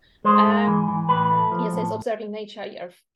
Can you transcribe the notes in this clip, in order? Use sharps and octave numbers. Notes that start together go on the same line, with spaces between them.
G#3 C5
G#2
E3
E3
A2 B4
A3
F3
A2